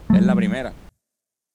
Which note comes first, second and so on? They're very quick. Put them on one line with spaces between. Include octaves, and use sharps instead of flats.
A3 F#3 G#3